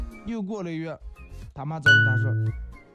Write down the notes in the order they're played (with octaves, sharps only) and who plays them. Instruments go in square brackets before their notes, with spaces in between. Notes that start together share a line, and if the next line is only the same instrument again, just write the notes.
[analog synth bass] A2 [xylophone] F#6 F#7